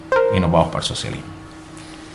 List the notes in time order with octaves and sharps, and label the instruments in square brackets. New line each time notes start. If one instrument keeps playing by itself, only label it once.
[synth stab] A#4 C5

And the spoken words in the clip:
y nos vamos para el socialismo.